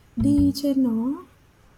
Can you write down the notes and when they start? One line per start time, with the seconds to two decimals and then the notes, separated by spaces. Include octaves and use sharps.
0.20 A2
0.37 F#2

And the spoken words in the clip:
đi trên nó.